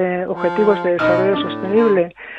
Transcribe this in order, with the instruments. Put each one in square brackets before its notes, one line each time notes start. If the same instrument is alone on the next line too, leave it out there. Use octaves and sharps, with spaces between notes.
[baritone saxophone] F3
[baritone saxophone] B2 [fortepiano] D#4 D#5 F6
[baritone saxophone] A2 [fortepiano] D4
[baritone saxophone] D3